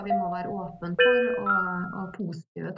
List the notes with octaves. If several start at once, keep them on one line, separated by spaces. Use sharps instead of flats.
F5
B4 G6 A6 D#7 F#7
E6 F6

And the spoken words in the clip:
jeg vi må være åpne for og, og positive